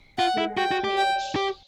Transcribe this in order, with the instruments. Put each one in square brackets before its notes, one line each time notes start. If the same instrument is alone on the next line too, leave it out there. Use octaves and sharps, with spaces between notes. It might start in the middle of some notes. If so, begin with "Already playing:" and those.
[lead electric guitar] F4 [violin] F#5
[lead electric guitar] E4
[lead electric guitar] F#4 [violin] G5
[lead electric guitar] F#4
G4
[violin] G5
[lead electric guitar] G4